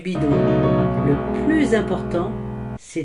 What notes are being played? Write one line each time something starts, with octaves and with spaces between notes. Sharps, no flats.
C#2 D#4
B2 F#3 A3 D#4
C#2 D#4
B2 F#3 A3 C#5
B1
B2 G#3
B1
B2 G#3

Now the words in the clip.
bidon, le plus important, c'est